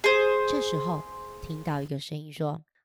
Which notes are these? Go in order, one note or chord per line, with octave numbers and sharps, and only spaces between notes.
G#4 C5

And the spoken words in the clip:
这时候听到一个声音说